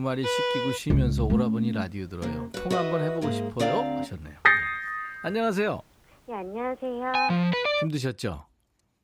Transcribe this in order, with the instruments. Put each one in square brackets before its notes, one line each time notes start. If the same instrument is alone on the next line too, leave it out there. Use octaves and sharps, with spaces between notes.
[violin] B4
[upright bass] C#2
A3 C#4
[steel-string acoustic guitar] C3 A#3
F#4 B4
F#4 B4 D#5 E5
G#2 G#3 A#3
D2 C4 D5 F5 G5 A#5
[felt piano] D#6 G6 A6 A#6 C7 C#7
[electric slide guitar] G#5
F3
B4
D5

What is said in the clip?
마리 씻기고 쉬면서 오라버니 라디오 들어요. 통화 한번 해보고 싶어요 하셨네요. 네. 안녕하세요. 네, 안녕하세요. 힘드셨죠?